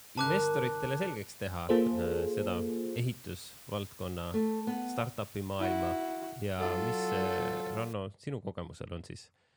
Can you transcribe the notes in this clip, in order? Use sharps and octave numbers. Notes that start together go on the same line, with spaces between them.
G1 A#4 B4 A5 D6 F#6
A#3 F4 G#4 A4 C5
A3
B3
E4 F#4
F#3 F4 A4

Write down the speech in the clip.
investoritele selgeks teha eh, seda ehitusvaldkonna startup'i maailma ja mis, Ranno, sinu kogemusel on siis